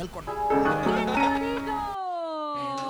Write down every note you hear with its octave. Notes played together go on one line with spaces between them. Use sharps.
G3 E4 G#4
E1 C#3 D#4 E4 A4
D#2 C#6 D#6 F#6
F#3 A3
C#4 A#5 D#7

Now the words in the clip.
al conejo. ¿Quién te lo dijo?